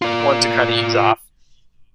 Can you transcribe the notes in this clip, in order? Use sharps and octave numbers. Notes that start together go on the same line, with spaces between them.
F4 D5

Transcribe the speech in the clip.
one to kind of ease off.